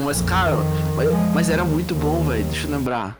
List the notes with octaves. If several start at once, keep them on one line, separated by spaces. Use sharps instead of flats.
A#1 F2
F2 D#3
F3 G#3
D#2
D#2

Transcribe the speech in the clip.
mas cara, mas era muito bom, velho. Deixa eu lembrar.